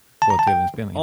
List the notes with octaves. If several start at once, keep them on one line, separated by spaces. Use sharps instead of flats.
A5
A#5
A5
G5